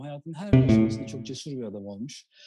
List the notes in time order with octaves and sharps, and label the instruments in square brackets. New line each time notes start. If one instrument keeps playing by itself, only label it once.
[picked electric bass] C3
A2